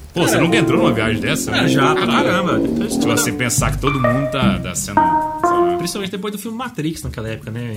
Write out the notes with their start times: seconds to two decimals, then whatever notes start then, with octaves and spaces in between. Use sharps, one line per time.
0.19 E4 F4 G4
0.32 D#5
0.49 D3 E4 F#4 A4 F5
0.73 F#3 A#3 G#4 C5 C#5
1.01 D#2
1.17 F1
1.46 F2
1.61 C2
1.80 F#3
2.03 A#2
2.17 G#2
2.49 A1
2.66 D#2
2.90 D#1
3.02 D3
3.58 G1
3.87 D6
4.04 D#5
4.42 C2
4.97 D#4
5.44 F4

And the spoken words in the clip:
Pô, você Cara, nunca entrou numa viagem dessa? Ah, né? já, pra caramba. Depois, Tipo depois assim, da- pensar que todo mundo tá, tá sendo, sei lá... Principalmente depois do filme Matrix naquela época, né?